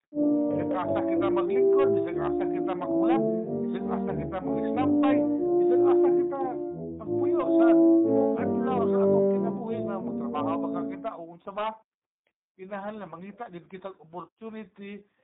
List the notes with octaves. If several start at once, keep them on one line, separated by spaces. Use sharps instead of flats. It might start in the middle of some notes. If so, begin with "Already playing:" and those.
C#2 C#3 E3 A#3 D4
A1 G2 D3
A1 G2 D3 C#4 E4
A#1 A#2 D4 F4
C#2 C#3 E3 E4 G4
A1 A2 E3
D2 D3 D4 F4
E2 E3
G1 F2 E3 C#4 E4
E2 D3 F3 A3
G1 G2 D3 G3 A#3
D2 D3 G3 A#3
D2 C#3 E3
D2 C#3 E3 A3 C#4
G1 G2 D3 A#3 D4
A#1 A2 E3
C#2 C#3 E3 D4 F4
A#1 A#2
E2 C#3 E3
C#2 C#3 E3 D4 F4
E2 E3
A1 A2 E3 D4 F4
C#2 C#3 E3 C#4 E4
E2 E3
A#1 A#2 A3 C#4
A1 G2 E3 G3 A#3
G1 G2 E3 G3
G1 G2 D3
C#2 C#3 E3
A#1 A2 E3 F3 A3
G1 F2 C#3 E3 G3 A#3
A#1 A2 E3 A3 C#4
E2 C#3 E3